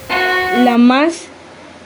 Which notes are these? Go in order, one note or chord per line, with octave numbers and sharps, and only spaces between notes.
F#4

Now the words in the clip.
la más